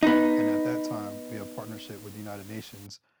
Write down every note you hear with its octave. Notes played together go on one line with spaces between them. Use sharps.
B3 D#4